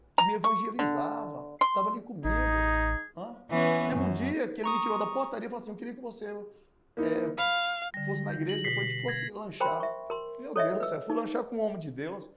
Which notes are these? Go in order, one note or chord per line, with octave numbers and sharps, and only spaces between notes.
A#5
C#6
D3
C6
A1 D#4 G#4
E3 B3 C#4
F#2
A#5 C#6 D#6
A#3 D#4 E4
F5 B5
D3 G3 A#6
G6
F#7
B2 B6 C7
G#6 A#6
A#4 C5 G5 B5 C6
E5 C#6
A#4 C6
A4 C#5 D#5 E5
B4 E6
D#4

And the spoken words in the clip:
que me evangelizava, estava ali comigo. Hã? Teve um dia que ele me tirou da portaria e falou assim: Eu queria que você é, fosse na igreja e depois a gente fosse lanchar. Meu Deus do céu, eu fui lanchar com um homem de Deus.